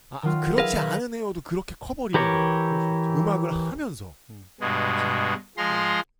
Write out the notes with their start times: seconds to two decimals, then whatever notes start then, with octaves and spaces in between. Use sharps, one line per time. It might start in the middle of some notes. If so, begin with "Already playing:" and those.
0.23 D#3 F#3 F4
0.58 G#4 A#4 B4 E5 F5 A#5
2.14 E3 G4 A#4 C#5
4.61 G2 B2 G#3
5.57 F3 G#3 A#5 C6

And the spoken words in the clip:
아 그렇지 않은 애여도 그렇게 커버리는 거예요. 그럴 수 있죠. 음악을 하면서 음, 갇히죠. 프레임에.